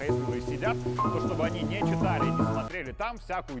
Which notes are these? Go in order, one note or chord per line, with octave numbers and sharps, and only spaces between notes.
B2
B2
B2
B2
B2
C6
A2 D#6
A2
A2
A2
E3
A2
E3 D#6
A2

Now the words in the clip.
А если уже и сидят, то чтобы они не читали и не смотрели там всякую